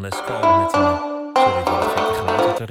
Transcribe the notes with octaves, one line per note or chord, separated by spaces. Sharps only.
G3
G3
E4
D4
C4
G3
A3
A3
A3
F3